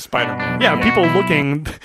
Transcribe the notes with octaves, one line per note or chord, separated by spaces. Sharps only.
B2 D4
D4
B1
E4
B2
F#4
B1 E4